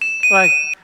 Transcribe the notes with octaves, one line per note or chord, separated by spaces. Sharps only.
E7
D#7
D#7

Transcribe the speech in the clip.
like